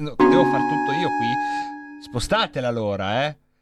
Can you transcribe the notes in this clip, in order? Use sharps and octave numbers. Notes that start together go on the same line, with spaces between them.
C#3 B3 C#4 D4 F#4 G#5 A#5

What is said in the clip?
devo far tutto io qui? Spostatela l'ora, eh?